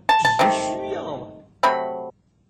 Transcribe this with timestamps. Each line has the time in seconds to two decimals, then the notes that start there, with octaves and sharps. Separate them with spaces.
0.09 A5
0.25 A5
0.39 C3 D#3 A3
1.63 C3 F#3 A3 B5